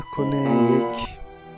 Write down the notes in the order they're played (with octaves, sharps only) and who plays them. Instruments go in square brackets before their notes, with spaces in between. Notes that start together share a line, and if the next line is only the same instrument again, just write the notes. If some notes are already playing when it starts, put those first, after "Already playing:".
Already playing: [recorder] B5
[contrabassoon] G#2
A#2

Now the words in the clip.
کنه یک